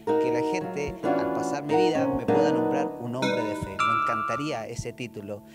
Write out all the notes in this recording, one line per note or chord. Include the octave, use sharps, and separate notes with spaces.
D#4 F#4 A#4
F#3 F4
E3 B3 C#4 D4 F4 F#4
D#4 A#4 F#5
C3 C#4
F#3 A#3 B3 D4 D#4 D#5
G3 D#4 B4
D6 E6 F6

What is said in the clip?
que la gente al pasar mi vida me pueda nombrar un hombre de fe. Me encantaría ese título.